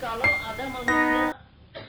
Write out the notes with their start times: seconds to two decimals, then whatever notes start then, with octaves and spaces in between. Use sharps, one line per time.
0.24 C7
0.88 B3 D#4 A#6